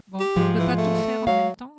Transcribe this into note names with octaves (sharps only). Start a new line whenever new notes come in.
G4
G#2 F3 G#3
E3
A3
F#3 F5